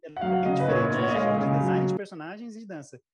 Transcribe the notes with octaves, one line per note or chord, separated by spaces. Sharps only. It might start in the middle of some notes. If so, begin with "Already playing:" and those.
F#5
F#3 F5
C#3 D#5
B4
A#2 C#5
C#5
A#2
C#5
D#5
G#3 F5
C#3
F#3